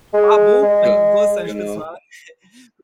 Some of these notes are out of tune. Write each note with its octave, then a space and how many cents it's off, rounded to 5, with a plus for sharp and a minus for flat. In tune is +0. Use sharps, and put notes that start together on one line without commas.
G#3 +0
G#3 -15